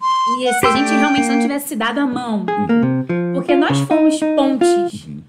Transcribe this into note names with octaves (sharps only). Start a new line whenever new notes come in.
C6
F#5
G4 G5 C6 E6
A3 G4 D5
A#3
G#4
A#3
C3
F3
F4
C#3
D#4
D#4
F4